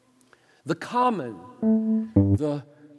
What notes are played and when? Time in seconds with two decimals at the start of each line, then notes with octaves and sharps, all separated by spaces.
1.63 A3
2.16 G2